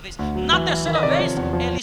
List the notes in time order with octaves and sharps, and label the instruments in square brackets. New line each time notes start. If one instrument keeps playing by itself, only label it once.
[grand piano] D2
F#3
E3
E3
D#3 E5
D#5
C3 D5
C#5
F3
E2
F3